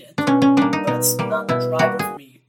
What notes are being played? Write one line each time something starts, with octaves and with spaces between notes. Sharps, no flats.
D4
B2 C#4
C#4
G3 A#3 D4
D#4
B2 D#4
G3 A#3
B2 E4
G3 A#3 F#4
G#4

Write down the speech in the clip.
it, but it's not the driver for me.